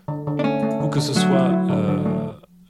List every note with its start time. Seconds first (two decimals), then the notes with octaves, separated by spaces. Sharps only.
0.08 D3
0.27 D3
0.39 D4
0.44 A3 C#4
0.63 A3
0.80 D3
0.98 D3
1.15 F#3 A3
1.33 E4
1.51 E4
1.70 D3
1.88 D3
2.06 A3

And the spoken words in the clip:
ou que ce soit euh,